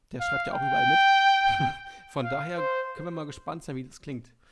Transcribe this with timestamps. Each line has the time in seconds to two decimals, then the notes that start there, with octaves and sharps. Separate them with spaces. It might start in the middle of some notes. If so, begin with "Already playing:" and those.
0.20 F5
0.53 G5
2.23 F5
2.57 C5